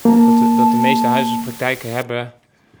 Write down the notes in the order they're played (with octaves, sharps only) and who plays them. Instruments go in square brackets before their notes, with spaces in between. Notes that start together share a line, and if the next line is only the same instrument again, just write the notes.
[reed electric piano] A#3 [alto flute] A5